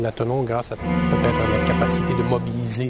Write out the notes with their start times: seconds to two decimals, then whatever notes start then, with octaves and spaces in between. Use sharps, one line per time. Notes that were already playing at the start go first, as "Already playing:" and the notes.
0.79 D#2 F3 B3